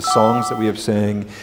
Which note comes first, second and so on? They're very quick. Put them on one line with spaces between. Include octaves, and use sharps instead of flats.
E6 F#5 D6